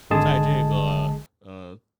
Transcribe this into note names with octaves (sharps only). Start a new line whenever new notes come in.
G#1 D3 G#3 G#4 A5